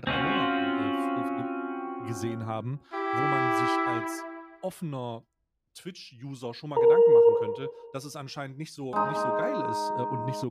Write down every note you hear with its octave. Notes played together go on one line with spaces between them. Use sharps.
C4 C#4 F4 F#4
E4 G4
A#4
G#3 D#4